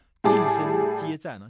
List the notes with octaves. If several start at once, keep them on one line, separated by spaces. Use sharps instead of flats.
A2 G3 G#4 A5 D6